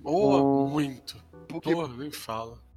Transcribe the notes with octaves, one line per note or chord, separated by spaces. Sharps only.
C#3